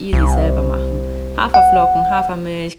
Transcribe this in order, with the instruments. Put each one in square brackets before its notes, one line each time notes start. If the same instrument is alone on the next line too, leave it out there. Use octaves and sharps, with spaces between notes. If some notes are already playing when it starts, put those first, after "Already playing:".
[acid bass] C2
[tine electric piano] F#5